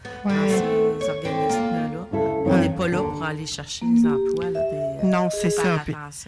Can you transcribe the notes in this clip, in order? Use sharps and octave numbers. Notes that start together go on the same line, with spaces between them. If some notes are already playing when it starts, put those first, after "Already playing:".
B3
D3
A3 B3 C4
C#5
D3 C4
A#3 F4
D2 C#3 E4 A4
F#2 C4 D#4 C#5 G5
F2
D#2 D3
A#3
G4
E5
D#5
G#4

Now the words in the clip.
dans ces organismes-là. Mais on Ouais. n'est pas là pour aller chercher les emplois, là, des... Non, c'est ça.